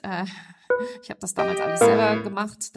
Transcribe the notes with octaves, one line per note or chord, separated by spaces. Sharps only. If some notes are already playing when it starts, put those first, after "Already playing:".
B4
G4 D#5 G5
A2 B3 A#4 F5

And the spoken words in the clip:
Äh, ich habe das damals alles selber gemacht.